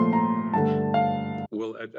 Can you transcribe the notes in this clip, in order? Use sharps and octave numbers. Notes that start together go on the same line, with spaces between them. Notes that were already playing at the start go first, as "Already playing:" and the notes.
Already playing: A#2 F3 A3 C6
A#5
G2 D3 A3 A5
F5